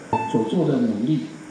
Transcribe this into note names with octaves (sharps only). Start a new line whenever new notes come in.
A5